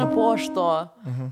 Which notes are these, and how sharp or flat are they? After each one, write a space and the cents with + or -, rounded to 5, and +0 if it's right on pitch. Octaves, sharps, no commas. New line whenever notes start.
C4 +40 D#4 +0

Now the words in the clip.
na pošto, uh -huh.